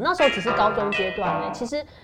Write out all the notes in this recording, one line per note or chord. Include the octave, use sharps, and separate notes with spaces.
C#4 E4 F4 G#4 A#4
C#2 F3 G3
D3
B4 D#5 E5
E2 G2 D#3